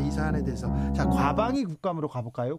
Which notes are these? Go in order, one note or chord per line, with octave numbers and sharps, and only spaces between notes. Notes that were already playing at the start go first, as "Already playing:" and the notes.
Already playing: C#2
C3 F#3
C#2
C3 F#3 C#4 F#4